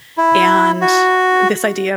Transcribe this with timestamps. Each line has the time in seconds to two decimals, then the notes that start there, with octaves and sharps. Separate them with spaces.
0.18 E4
0.81 F#4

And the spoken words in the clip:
And this idea